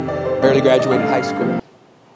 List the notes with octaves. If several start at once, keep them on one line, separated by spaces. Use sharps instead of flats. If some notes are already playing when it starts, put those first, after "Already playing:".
Already playing: F2 C3 D#3
D5
C5
C2 C3 D#3 A3 D5
D5
D#5
A1 G2 D3 A3 F5
C3 F3 A#3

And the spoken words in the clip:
barely graduated high school.